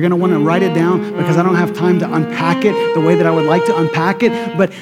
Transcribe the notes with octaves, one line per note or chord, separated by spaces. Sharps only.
G#3
A#3
G#3
F3
G#3
G#3
A#3
C4
A#4
G#4
A#4
A#3